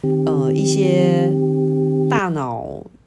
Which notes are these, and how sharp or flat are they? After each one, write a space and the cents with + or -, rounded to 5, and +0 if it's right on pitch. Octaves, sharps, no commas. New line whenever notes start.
D#3 -25 C4 +0 G4 +0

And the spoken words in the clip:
呃，一些大脑